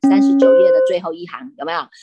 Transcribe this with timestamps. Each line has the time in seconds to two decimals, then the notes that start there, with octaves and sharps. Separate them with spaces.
0.04 C#4
0.42 C5